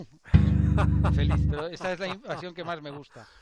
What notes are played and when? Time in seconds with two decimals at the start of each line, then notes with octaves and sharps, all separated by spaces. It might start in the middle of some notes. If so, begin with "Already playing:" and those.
0.33 D2 G2 B2 E3